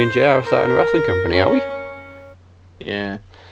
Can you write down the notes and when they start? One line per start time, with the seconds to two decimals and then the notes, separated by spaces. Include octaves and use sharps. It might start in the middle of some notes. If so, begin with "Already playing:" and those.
Already playing: C5
0.43 A#4
1.31 C#4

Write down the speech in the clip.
and Jay are starting a wrestling company, are we? Yeah.